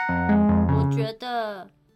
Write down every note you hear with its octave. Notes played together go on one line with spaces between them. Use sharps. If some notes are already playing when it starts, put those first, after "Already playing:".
Already playing: F#5 A#5
F2
G#3
F2
C#3